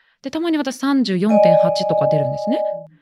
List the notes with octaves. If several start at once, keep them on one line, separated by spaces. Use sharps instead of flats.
D5 D#5 G#5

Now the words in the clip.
で、たまに私34.8とか出るんですね。